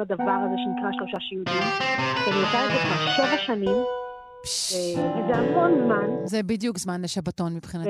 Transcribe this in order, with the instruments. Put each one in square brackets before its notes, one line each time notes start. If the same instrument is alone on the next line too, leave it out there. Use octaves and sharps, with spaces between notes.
[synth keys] B3 F#5 G5 A#5
[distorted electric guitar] F3
G4
C4
C3
B4
D3
G#3
E3
D#3
F#5
G3
[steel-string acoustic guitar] B4 F#5
E3 F3 C4 D4 F4
B2 D3 E3 F#3 B3 C#4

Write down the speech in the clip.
הדבר הזה שנקרא שלושה שיודעים, כי אני עושה את זה כבר שבע שנים, אה, וזה המון זמן. זה בדיוק זמן לשבתון מבחינתי.